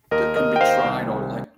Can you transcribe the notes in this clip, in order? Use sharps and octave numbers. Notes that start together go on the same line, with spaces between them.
D#2 A#4 D#5
D#2 A#4 D#5
G5
D#3 C5 F5
C2
C2